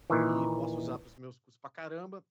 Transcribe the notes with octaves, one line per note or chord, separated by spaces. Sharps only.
A#2 D#3 E3